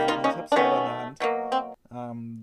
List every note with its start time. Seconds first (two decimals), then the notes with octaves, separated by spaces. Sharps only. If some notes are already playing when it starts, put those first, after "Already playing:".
Already playing: D#3 G3 A#3
0.08 D#4 F4
0.24 C#4 D#4
0.52 D4
0.56 D#3 F#3 A3 B3 C#4
1.20 B2 F#3 A#3
1.52 C4